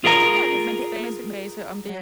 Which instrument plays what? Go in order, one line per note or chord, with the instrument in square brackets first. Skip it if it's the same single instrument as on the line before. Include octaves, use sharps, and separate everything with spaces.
[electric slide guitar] F4 G#4 A#4 D#5 A#5